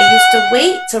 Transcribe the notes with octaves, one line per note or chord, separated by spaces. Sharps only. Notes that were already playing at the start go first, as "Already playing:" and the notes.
Already playing: F#5